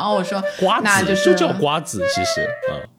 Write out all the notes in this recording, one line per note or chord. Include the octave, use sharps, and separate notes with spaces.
C5
D5
D5
D5
C#5
F5
E5
D#5
D5
C5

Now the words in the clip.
哦，我说瓜子那就是叫瓜子，其实啊，